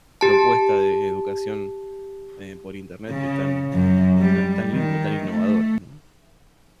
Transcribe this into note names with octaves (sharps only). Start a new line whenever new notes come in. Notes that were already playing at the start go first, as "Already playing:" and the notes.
G4 A5
C#3
F#2
G3
D#3
A3